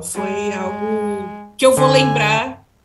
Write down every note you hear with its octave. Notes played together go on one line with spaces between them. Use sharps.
G#3
D3 G#5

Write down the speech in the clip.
Foi algo que eu vou lembrar